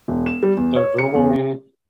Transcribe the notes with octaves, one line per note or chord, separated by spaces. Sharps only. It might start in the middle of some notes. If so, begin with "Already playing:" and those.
E1
E7
G3
E2
C#5
C#7
E2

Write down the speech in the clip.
Verwirrung,